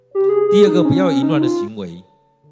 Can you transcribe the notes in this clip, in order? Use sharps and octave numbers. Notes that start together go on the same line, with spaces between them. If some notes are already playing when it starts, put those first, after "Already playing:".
G4
G#4
G#4
D#4
C#4
C#4
D#4
F4